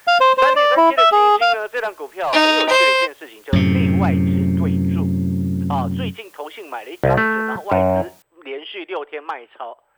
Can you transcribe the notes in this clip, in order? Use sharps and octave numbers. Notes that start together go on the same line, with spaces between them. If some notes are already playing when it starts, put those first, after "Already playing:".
F5
C5
C5
D5
E4
E5
G#4
F5
D#4
C5
F#2 A2 C3
C2
A3
F#2